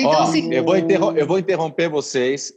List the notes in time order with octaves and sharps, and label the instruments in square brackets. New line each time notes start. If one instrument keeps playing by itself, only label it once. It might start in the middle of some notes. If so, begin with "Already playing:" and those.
[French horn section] E3